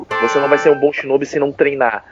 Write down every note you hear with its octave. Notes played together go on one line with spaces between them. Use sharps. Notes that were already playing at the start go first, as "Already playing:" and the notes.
D4 A4 C5 D5 G5